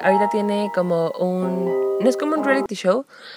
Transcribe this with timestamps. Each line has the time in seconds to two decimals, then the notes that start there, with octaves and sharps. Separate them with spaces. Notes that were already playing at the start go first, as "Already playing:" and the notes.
0.01 A#4 E5 G#5 A#5
0.65 B5
1.42 C3
1.66 D#5 B5
2.36 G3 G#3 E4